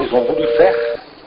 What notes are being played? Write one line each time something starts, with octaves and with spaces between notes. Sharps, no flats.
A#4 B4 D5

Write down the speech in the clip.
ils ont voulu faire,